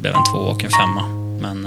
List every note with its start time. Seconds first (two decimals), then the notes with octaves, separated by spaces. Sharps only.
0.15 G#2 G5 C6
0.73 A#5 C#6 A#6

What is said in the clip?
blev en två och en femma. Men